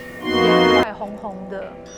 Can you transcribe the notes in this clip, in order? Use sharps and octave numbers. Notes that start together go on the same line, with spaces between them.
F2 A#3 B3 D#4 F#4 C6